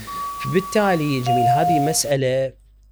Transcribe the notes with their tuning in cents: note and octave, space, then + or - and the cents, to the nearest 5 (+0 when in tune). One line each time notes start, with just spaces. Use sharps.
C#6 +45
F5 +25